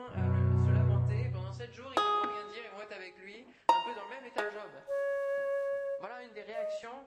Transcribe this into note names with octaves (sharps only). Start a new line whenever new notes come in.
F#2 B2
G#4
A#5
G#3
C#5
D#5